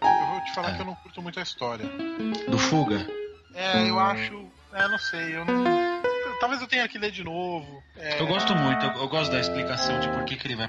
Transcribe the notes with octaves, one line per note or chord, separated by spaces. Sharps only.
G5 G#5 A#5
C#4
E4
A3
G#4
C4
G5
D#4
G#4
A2
G6
B3
F4
B4
A3 D#5 F#5
F2 E5
D#2 C4 G#5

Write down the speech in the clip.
Eu vou te falar É. que eu não curto muito a história. Do Fuga? É, eu acho. É, não sei, eu não. Talvez eu tenha que ler de novo. É, Eu gosto muito, eu, eu gosto da explicação de por que, que ele vai